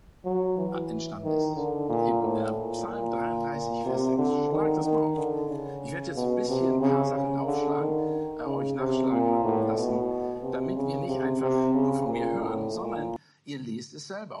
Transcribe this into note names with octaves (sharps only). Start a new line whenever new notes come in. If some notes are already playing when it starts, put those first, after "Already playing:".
F#3
E3
D#3
D3
A#2
A2
A#2
A#2
A#2
C3
D3
D#3
D#3
D3
C#3
B2
C3
C#3
C#3
D3
D#3
C#3
C3
A#2
A2
B2
C3
C#3
C3
C3
C#3
A#2
A2
A#2